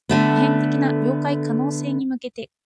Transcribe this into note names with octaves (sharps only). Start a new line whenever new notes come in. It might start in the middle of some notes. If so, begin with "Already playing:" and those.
D3 A3 B3